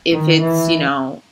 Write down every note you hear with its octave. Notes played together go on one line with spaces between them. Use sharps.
D#3
E3